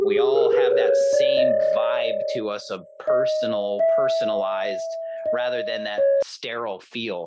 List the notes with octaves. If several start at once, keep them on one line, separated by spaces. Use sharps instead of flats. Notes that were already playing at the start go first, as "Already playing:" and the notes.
Already playing: G4 G#4
G#4
A#4
B4
C#5
C#5
D5
D#5
D#5
D#5
E5
D#5
C#5